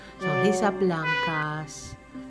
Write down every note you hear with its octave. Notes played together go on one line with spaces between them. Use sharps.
F#3 D5
B4